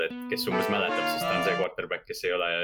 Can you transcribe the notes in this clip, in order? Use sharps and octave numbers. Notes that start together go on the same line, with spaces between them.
B3
G4 A4 B4 E5
A#3 D#4 F4 C#5 F5
F3 E4 B4 D5 E5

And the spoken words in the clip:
et kes umbes mäletab, siis ta on see quarterback, kes ei ole